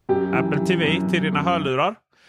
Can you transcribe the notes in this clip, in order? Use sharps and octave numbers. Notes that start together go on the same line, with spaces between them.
F#2 G4
E3
E3
F#2
F#2
F#2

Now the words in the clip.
Apple TV till dina hörlurar.